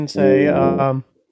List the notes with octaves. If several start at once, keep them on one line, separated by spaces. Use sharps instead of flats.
G2
F2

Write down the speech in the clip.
and Say, um,